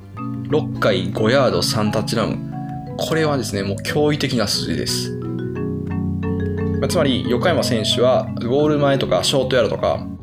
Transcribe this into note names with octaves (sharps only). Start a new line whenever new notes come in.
B2 A3 C#4 D#6
B2 A3 C#4
B2 A3 C#4
B2 A3 C#4
C#3 E3 A3 C#4 E6
D#6
C#3 E3 A3 C#4 G#5
C#3 E3 A3 C#4
C#3 E3 A3 C#4 F#5
F#5
G#2 D#3 G#3 B3 B4
D#5
F#5
G#2 D#3 G#3 B3 E5
G#2 D#3 G#3 B3 D#5
C#5
G#2 D#3 G#3 B3 B4
B2 F#3 B3
B2 F#3 B3 G#4
F#4
B2 F#3 B3 F#4
G#4
B2 F#3 B3 E4
F#4
F#2 D#3 F#3 A3 C#4 G#4
F#2 D#3 F#3 A3 C#4
F#2 D#3 F#3 A3 C#4 A4
G#4
F#2 D#3 F#3 A3 C#4 A4
G#4
B2 G#3 B3
B2 G#3 B3 A4
B4
B2 G#3 B3 D#5
E5
B2 G#3 B3 D#5
C#3 G#3 C#4
C#3 G#3 C#4 E4
F#4
C#3 G#3 C#4 F#4
C#3 G#3 C#4
G#2 F#3 A3 C#4 C#5
D#5
F#3 A3 C#4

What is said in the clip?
6回5ヤード3タッチダウン。これはですね、もう驚異的な数字です。まあ、つまり、横山選手はゴール前とかショートヤードとか、